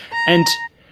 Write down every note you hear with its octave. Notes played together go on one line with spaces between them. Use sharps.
A#5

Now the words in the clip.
And